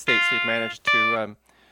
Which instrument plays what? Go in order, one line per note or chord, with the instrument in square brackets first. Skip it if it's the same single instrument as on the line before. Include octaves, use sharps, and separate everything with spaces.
[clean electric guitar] F4
D5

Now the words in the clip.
States. They'd managed to um,